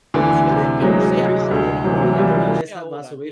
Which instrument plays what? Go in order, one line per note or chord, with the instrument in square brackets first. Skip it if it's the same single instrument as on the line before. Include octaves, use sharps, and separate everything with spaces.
[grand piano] D2 [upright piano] D3 E3
[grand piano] C3
[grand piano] E3 [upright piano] F#3 G#3
[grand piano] G#3
[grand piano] D2 [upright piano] G3 A3
[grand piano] C3 [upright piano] E3 F#3
[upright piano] E3 F#3
[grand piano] E3 [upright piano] F3 G3